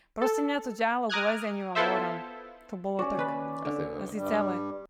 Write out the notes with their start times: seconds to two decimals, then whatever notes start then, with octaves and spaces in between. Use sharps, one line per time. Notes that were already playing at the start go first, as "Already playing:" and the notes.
0.22 A4
1.10 A#5 D6 D#6 F6 F#6 G#6
1.75 B3 E4 F4 A4 C5 E5
2.99 C#4 F#4 D5
3.17 D#2 B4 B5
3.65 D3
4.16 G2 G3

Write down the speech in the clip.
Proste mňa to ďalo k lezeniu a k horám. To bolo tak a ten, asi celé.